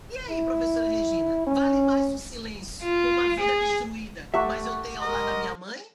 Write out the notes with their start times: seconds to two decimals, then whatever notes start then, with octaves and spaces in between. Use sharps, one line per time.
0.30 E4
1.46 C#4
2.82 F4
3.40 G#4
4.34 A3 G4 E5 F#5 C#6
5.01 G#3 A#4 D#5